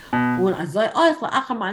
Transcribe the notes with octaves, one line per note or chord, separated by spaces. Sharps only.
B2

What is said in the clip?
Oh, it's